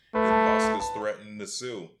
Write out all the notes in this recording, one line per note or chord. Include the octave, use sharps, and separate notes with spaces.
A3 B4
A5
B5
A5
A5